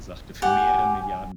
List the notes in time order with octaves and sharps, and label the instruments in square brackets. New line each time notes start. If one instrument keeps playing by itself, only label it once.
[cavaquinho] G4 F#5 [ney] G#5